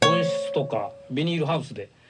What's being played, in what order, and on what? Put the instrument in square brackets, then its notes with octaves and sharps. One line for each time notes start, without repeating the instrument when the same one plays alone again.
[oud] C#5